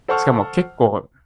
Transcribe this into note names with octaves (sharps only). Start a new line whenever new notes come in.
A4 C5 F#5 A5 C#6 F6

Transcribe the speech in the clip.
しかも結構、